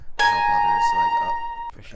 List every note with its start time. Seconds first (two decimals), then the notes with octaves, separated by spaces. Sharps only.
0.19 G#5 A#5